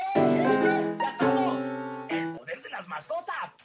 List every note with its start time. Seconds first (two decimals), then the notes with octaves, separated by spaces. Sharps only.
0.15 B2 D3 G3 D4 E4
0.45 G#3 C4 C5
0.61 E3 G#3 F#6
1.00 A#5
1.20 C3 C#4 A4
2.11 E3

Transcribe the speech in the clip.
¡Ey! ¿Qué es? ¡Ya estamos! ¡El poder de las mascotas!